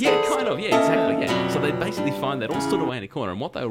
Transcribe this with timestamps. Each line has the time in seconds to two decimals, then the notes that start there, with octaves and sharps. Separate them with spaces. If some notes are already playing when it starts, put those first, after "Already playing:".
0.05 G#4 A4 B4 C5 D5 F#5
0.72 A#3 C#4 A4 D#5 E5 A5
1.27 F2 B2 F#3 B3 D5
1.97 G3 D4
2.51 E2 C#3